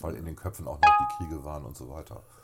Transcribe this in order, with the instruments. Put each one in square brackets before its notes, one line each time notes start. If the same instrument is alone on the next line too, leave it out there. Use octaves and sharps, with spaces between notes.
[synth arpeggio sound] G#5 D#6